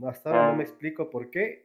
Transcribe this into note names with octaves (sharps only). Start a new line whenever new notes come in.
A#2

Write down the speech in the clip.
hasta ahora no me explico por qué.